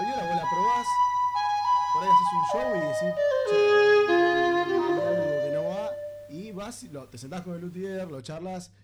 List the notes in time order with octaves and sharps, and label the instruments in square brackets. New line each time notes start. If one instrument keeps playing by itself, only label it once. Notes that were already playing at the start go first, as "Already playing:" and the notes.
Already playing: [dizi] G#5
B5
G#5
B5
G#5
G#5
D5
D#5
D5
C5
G#4
F4
G4
D#4
F4
D5